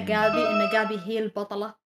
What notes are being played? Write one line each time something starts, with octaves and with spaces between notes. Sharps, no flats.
E5
D#4
E5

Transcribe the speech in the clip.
جابي إن جابي هي البطلة